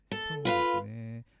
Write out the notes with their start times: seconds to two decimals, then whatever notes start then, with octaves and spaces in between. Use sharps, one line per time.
0.12 A4
0.45 F4 B4 F5